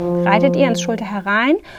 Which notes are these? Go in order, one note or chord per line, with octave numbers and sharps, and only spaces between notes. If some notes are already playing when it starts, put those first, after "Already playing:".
Already playing: F3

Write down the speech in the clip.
reitet ihr ins Schulter herein